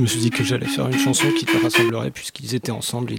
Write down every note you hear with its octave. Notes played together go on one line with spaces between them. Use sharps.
E4
C4
C#4
C#4
C#4
E4
E4
F4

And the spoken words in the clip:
me suis dit que j'allais faire une chanson qui les rassemblerait puisqu'ils étaient ensemble, il